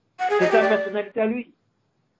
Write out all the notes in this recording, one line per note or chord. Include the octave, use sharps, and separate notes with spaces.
F#5
G#4
D#5
G4
D5